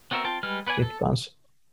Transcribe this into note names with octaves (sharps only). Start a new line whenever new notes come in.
B3 C4 F#4 A#4 E5
C4 F4 G5 A5
G3 G#3 B4 F6
B3 B4 D5 G#5
A4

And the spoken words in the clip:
sit kans